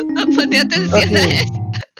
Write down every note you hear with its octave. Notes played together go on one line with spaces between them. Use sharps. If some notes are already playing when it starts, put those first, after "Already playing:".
Already playing: D#4
C#4
C#4
C4
G#3
F3
F#2
G#2
C3
A#2
G#2